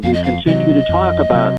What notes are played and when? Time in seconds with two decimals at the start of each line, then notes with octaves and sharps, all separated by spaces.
0.03 F2 F5
0.13 D#5
0.23 F5
0.46 C3 F#3 D#5
0.89 F2
1.32 C3 F#3